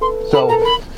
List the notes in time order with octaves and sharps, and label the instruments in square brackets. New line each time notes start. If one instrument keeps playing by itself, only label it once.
[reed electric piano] A4 B4 [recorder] C6
[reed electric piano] A4 [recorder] B5
[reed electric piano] A#4
[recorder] A#5
[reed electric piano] A4
[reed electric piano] A#4 [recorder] B5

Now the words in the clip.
so,